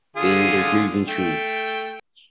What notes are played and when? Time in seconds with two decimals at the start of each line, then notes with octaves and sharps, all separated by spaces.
0.16 D3 F4 G#4
1.08 A3 G5